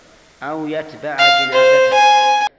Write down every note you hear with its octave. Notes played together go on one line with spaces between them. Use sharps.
F5
C5
G#5